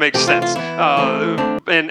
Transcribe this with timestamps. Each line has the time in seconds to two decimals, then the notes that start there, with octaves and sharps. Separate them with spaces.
0.14 C3 E3 A3 C4 G4
0.28 F4
0.42 F4
0.55 E3 B3 E4
0.97 E3 A3 C4
1.38 D3 A3 C4 D4